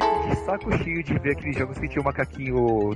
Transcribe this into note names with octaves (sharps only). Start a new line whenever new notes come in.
G#3 E4 A4